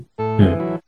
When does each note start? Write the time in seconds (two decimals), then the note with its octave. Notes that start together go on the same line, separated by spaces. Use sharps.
0.19 A2 A4
0.40 D3 E3 F3 G#4
0.60 F#3 E4